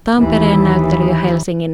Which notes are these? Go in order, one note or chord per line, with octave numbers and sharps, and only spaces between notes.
D#2 E3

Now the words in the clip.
Tampereen näyttely ja Helsingin